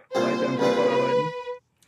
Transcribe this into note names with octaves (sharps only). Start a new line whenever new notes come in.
C2 A#2 G3 C4 C5
C2 A#2 G3 C4 B4